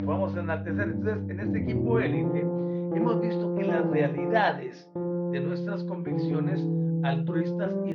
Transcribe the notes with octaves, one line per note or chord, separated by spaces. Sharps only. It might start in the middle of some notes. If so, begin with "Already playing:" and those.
Already playing: G2
G2
A2
G2
A2
G2
F2
B2
A2
B2
C3
D3
E3
F3
E3
F3
G3
F3
E3
D3
F3
F3
D3
E3
D3
E3
F3
G3